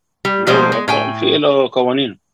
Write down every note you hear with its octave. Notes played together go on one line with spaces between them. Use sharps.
G3
B2 F3 G3 G#3 A#3 C5
G#3
A2 G5 G#5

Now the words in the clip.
بدوري الأبطال في له قوانين.